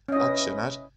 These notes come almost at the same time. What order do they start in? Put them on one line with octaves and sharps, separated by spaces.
C#4 D#5 E4 B4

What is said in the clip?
Akşener,